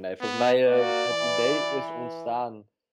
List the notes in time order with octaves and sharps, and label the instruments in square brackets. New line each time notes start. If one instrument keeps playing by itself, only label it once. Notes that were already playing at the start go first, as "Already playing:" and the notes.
[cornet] B3
[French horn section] A#3 F#4 [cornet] D5
[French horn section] E3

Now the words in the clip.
Nee, volgens mij het idee is ontstaan